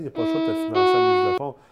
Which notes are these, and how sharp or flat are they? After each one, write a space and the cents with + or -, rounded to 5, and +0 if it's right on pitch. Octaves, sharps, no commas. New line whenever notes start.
E4 -35
F#4 -10